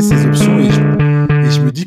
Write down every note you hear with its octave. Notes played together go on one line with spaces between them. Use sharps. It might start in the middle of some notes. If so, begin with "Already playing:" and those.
Already playing: G#3
D3
G#3
D3
D3
D3